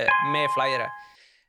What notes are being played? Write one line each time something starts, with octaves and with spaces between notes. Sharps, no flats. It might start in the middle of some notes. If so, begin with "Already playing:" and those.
G#5 C6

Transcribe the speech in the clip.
med flere.